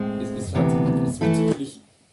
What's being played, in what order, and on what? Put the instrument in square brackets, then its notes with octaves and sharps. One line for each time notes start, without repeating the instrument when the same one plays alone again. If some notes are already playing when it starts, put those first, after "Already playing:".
Already playing: [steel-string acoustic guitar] A2 G#3 C4
D2 C3 E3 B3
E3 A3 E4 A4